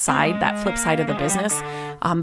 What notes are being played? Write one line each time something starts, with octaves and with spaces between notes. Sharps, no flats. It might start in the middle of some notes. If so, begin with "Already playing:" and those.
C4
A#3
G#3
A#3
G#3
F3
G3
D3